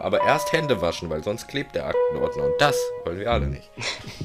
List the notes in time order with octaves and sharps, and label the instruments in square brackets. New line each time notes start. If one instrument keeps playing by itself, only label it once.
[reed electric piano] D5 B5
[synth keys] B4
C#2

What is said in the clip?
Aber erst Hände waschen, weil sonst klebt der Aktenordner. Und das wollen wir alle nicht.